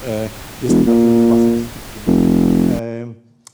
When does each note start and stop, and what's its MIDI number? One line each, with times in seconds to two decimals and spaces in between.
0.69 0.81 28
0.87 1.64 46
2.07 2.76 29